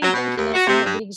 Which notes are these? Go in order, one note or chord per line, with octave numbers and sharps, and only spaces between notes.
F#3
B2
D#2
F#4
C3
G2